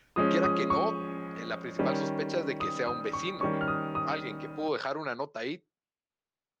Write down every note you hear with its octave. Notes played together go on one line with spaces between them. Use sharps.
F3 G#3 C#4 D#6
D#6
C#6
D#3 G3 C#4
D#6
D#6
C#6
D#3 G3 C#4 C#6
F6
D#6
D#6